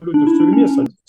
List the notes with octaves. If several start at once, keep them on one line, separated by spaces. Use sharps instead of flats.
D4
E4
D4
C#4